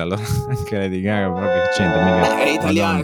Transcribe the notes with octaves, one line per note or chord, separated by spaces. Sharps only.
G#4
B3
C5 F#5 A5
A2 C#4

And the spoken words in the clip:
Allora, anche Lady Gaga, però che c'entra? Mica... Beh, è italiano, Madonna.